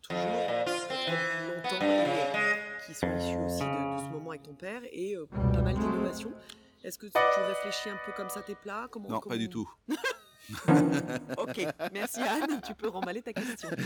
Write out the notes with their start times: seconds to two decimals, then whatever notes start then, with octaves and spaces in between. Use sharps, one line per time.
0.10 F2
0.48 A#2
0.66 F4
0.90 C4
1.07 E3
1.64 B3
1.81 G2
2.05 C#3
2.34 G#3
3.03 F2
3.61 C#3
5.34 F1 C#2 B2 G3
5.75 F#3 G#3 A3 C4
7.15 B4 D5 D#5 F#5 D6
10.68 D#3 F3 B3 C#4 D4